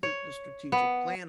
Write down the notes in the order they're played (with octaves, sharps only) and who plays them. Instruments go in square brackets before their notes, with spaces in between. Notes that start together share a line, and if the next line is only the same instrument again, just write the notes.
[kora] C#5
B3